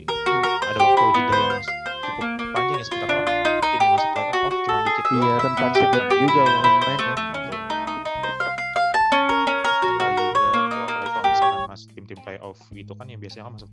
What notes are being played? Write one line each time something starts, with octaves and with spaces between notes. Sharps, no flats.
A#4
F#4
A#4
C5
G4
E4
B3
C5
F5
F5
C5
D4
A#3
A#3
F#4
C#5
F4
D4
F4
D#4
D#4
G4
D#4
D4
F#4
F#4
A4
G#4
E5
E4
E5
B3
G4
B3
G4
E4
C5
E4
C5
A3
A3
C#4
A3
D#4
D#4
D#4
C5
F5
F5
F5
A5
C#4
A#4
C#4
A#4
F#4
F#4
A#4
C#5
A#3
D#4
A#3
A#4
G4
C#5